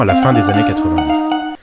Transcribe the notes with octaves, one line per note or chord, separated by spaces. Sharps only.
C4 F5
F#5
D4 F5
F#5
D4 F5
D#4
F#5
F5
F#5